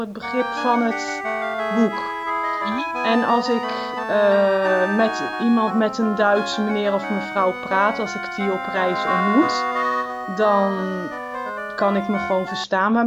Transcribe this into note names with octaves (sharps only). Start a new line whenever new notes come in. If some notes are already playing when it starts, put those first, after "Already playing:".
A#3 F#5
G5
D4 G#5
F#5
G4 F#5
F#5
A3 F#5
F5
G#4 E5
E4
G#4
D#5
E4 D5
G5
G#5
B3 G#5
A5
B3 A#5
A#5
A3 B5
A3 A5
G4 A#5
D#4 A5
F#4 G#5
F#4
C4
F4
C#4 G#5
G5
C#4 F#5
E5
D#4 F#5
B3
C#4
F4
C4 F5
G#3
F#4
B3
F#4 D#5
F#4
A#3
D4
B3 D5
C5
G#3
D5
F4 E5
F5
F4 F#5
F5
F#4 A5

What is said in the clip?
het begrip van het boek. -hmm. En als ik uh, met iemand met een Duitse meneer of mevrouw praat, als ik die op reis ontmoet, dan kan ik me gewoon verstaanbaar